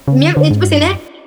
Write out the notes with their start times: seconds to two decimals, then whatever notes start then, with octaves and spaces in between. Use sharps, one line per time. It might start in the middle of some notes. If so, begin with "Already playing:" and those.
0.08 C#3
0.22 D3
0.37 D3
0.51 G#2
0.66 G2
0.81 F#2